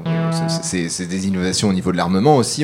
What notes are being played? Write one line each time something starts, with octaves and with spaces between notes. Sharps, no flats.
E3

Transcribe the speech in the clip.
c'est des innovations au niveau de l'armement aussi.